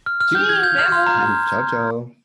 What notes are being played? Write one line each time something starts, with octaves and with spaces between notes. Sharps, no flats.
F6
F6
G6
G#6
G6
F6
C6
A#5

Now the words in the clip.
Tschüss. Servus. Ciao, ciao.